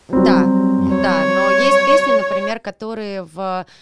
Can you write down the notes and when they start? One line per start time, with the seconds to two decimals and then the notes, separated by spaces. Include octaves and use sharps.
0.13 F#3 G3 C4
0.96 C#5